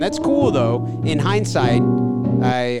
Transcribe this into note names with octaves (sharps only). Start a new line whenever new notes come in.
D4
D#4
E4
F4
A#2 F#3 A#3 C#4 F#4
A#2 F#3 A#3 C#4
F#4
B2 G3 A#3 C#4 F4
B2 G3 A#3 C#4